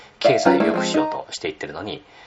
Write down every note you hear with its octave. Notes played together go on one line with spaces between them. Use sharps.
D5 E5 F5
F#3 C#4 F4 B4 A#5
A3 A#3 D4 E4 G#4
F3 G#3 C4
D#4 A#5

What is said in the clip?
経済を良くしようとしていってるのに、